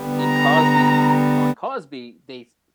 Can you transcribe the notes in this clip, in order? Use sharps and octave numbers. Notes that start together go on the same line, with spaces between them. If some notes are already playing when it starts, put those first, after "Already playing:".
Already playing: D3 G3 B3
A#5